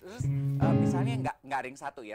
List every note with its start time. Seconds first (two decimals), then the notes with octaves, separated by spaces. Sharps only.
0.20 C3
0.24 C#3
0.61 C3 D#3 G#3 C#4
0.75 A2
0.88 C3